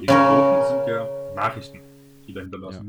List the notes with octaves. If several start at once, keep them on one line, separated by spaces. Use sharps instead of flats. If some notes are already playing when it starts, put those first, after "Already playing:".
C#3 C#4 A#4